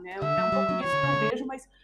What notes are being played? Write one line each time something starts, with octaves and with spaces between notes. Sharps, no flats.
D3 E5
F#3
G3
F#3
E3 C#5
D3
C#3
D3